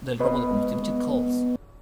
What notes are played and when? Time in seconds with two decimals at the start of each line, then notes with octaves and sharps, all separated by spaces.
0.19 B3 B4 D#5
0.51 G#3
0.83 B3
1.14 B3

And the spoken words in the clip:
del robo de combustible. Calls,